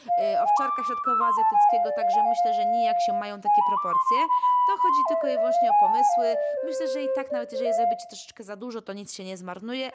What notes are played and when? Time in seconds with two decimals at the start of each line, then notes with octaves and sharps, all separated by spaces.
0.09 F5
0.21 E5
0.34 F5
0.45 G#5
0.57 D6
1.05 E6
1.21 C6
1.37 A5
1.53 G#5
1.69 F5
1.85 D5
2.01 F5
2.13 G#5
2.25 F5
2.37 F5
3.46 G#5
3.61 B5
3.77 D6
3.93 C6
4.06 C6
4.17 B5
4.29 B5
4.42 B5
4.78 B5
4.89 C6
5.06 E5
5.22 D5
5.37 E5
5.54 F5
5.69 G#5
5.85 A5
5.97 G#5
6.09 F5
6.21 E5
6.33 D5
6.57 C5
7.30 D5
7.54 C5
7.65 E5
7.77 F5